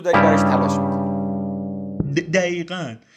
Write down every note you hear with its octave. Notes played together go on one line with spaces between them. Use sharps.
G2 C#3 G3 C#4 E4 G4